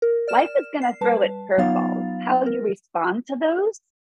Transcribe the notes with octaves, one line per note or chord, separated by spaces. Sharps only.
A#4
D5 F6 E7
C7
G3 B4 A5
F#3 B3 D#4 F4 F5 A6
A#4